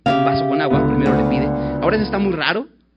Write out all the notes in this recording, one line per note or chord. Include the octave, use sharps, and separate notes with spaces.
C#3 G4 E5 F5
C#2 D3 B3
D2